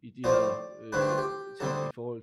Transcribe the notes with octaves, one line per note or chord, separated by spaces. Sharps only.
A2 F3 C4 F4 D5
G2 D3 A3 C4 B4
G4
F4
G4
D2 D3 G3 C4 A4